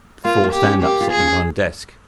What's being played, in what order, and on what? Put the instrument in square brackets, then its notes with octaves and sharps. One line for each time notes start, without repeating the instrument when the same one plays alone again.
[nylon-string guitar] A#3 [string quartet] F4
[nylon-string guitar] A#3
[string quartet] G4
[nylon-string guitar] C#4
[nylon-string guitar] A#3 [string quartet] G4
[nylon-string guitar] F4
[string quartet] G#4
[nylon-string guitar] C#4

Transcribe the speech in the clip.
four stand-ups sitting behind a desk.